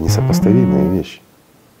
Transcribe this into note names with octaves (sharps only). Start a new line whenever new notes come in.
G#2
C3
F3
F#3